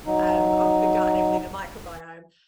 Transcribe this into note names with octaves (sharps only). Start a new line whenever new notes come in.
F#3 D#4